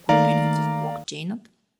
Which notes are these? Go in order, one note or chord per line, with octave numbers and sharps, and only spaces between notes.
D#3 A3 A#3 D5 F5 A#5